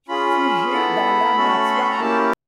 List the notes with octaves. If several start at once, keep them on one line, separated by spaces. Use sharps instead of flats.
C#4 F4 G#4 B5
B3 E4 A4
A3 C#4 F#4 A4
C6
B5
A#5
A#3 C#4 E4 G4 A5